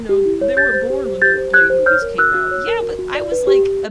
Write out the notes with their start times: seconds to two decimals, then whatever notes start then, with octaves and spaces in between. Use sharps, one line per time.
0.09 G4
0.25 E4
0.41 C#5
0.57 G4 G6 A6
0.73 C5
0.90 G4
1.06 C5
1.22 G4 G6 A6
1.38 C5
1.53 G4 F#6 G#6
1.70 C5
1.86 C#5 F6 G6
2.02 A#4
2.18 F#4 E6 F#6
2.35 F#4
2.51 C#5
2.67 A#4
2.82 F#4
2.99 F#4
3.15 D5
3.32 B4
3.47 G4
3.63 G4